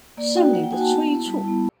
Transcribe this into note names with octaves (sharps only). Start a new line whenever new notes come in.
A#3 D5
D#4 F#4 G5
A#3 F#5
G5
D#4 F#4 G#5
A5
B3
E4
G3
B3 E4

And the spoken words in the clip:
圣灵的催促。